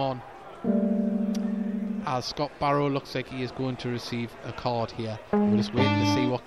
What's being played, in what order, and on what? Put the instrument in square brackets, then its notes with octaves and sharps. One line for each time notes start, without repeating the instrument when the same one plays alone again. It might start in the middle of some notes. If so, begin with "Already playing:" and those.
[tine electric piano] G3 A3 A#3
[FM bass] G#3
[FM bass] G#2 [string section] D4